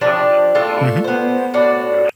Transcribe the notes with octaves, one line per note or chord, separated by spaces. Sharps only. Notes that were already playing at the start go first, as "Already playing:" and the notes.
F3 D4 G4 D5
A3 D4 F4 A4
B3 C5
A2 D4 F#4 D5